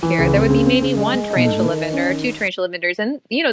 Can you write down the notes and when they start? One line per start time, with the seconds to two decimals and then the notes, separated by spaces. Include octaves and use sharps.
0.03 E3
0.19 C#2
0.34 C4
0.50 C#3
0.66 C4
0.82 C#3
0.97 G#3
1.13 G#3
1.30 D#4
1.45 A4
1.61 D#3
1.77 D#4
1.93 C#4
2.09 D#3